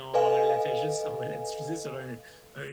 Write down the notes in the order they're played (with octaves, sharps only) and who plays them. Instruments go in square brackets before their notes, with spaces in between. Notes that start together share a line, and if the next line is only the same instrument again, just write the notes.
[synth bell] A4 B4 D#5 F5 G#5